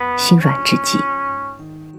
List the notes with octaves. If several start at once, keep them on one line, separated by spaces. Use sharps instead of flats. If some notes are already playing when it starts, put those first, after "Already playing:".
Already playing: B3
C#4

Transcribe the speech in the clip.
心软至极。”